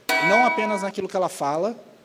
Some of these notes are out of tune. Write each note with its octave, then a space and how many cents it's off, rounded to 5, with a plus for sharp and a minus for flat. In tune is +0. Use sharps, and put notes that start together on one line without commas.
E4 -30 F#5 +35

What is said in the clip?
não apenas naquilo que ela fala,